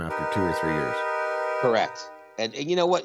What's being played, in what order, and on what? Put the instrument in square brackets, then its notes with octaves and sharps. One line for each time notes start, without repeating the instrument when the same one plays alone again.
[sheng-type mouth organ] D#4 G4 A#4 B4